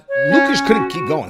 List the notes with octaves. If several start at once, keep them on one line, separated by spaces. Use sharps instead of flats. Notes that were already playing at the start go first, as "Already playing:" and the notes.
C#5
C#4
C#4
F#4
F#4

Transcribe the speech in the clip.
Luke just couldn't keep going.